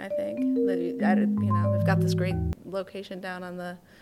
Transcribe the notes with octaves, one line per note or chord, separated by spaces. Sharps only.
D5
C4
A#4
G#3
G#2
C6
D5
E3
F#4
D#2